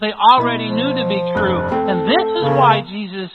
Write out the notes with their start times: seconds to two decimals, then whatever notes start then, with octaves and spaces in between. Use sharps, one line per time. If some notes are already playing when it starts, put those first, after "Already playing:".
0.38 B2 E4 B5
0.68 F3
1.35 F1 G2 F#6
1.71 A3 C4 A4
2.42 C#3 B3 A#4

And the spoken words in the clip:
they already knew to be true. And this is why Jesus